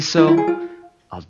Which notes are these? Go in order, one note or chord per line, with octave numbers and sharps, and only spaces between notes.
E4
E4
G#4
F4